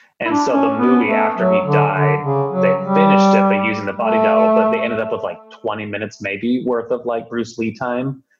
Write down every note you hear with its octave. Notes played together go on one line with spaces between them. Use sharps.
E4
D4
C#4
B3
A3
F#3
D3
D3
C#3
F#3
G3
A3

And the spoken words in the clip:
And so the movie after he died, they finished it by using the body double, but they ended up with like 20 minutes maybe worth of like Bruce Lee time